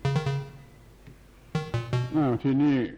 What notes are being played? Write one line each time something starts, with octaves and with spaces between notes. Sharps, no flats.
C#3
D#3
C#3
D#3
A#2
B2